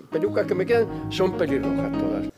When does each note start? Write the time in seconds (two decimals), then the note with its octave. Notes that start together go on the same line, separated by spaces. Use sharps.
0.12 G#3 D#4
0.27 G#2
0.42 E3 C#4
0.58 E3
0.73 G#2 F#3
0.87 G#1 D#3
1.03 G#2
1.18 E3 F#3
1.32 G#2 A#3
1.48 G#1 C#4
1.63 E3 C#4
1.78 E3 C#4
1.93 G#3 D#4
2.09 G#3